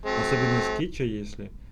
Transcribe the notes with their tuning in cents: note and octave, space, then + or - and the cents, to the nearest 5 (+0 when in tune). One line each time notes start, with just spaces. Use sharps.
F#3 +0 A3 -40 C4 +0